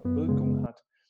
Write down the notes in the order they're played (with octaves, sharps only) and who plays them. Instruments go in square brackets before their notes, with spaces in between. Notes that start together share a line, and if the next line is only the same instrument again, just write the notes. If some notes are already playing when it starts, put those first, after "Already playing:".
[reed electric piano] F#2 B3
C#3 G#3